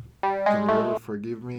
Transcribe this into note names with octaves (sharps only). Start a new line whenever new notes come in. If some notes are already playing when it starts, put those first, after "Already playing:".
G3
G#3
A3